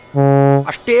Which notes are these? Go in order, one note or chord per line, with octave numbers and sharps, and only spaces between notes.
C#3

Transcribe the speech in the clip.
ಅಷ್ಟೇ